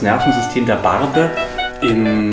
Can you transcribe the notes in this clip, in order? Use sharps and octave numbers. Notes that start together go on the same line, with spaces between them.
D4 F#5
G3
B2 F#5
E5
B2 F#5
E5
D4 D5